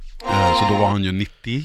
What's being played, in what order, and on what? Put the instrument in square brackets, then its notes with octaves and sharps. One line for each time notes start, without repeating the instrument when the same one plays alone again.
[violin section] A#3 C4 F4 A#5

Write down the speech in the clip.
Eh, Så då var han ju 90...